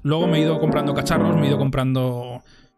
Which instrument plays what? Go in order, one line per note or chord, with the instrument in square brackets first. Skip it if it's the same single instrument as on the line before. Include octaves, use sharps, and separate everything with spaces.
[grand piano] G3 A#3 D4
D3 F#3 A3 C#4 F4
G#2 F3 G#3 B3 D4